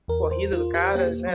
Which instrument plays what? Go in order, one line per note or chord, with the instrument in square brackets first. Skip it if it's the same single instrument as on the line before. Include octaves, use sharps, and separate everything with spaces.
[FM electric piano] E2 A#4
E2 C5
E2 F4
E2 G4
A#3 G4